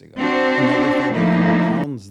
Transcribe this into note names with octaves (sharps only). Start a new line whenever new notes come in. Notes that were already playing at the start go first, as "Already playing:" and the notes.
C4 D4 F#4 C5
D3 F3 A3 A#3 D#4 E4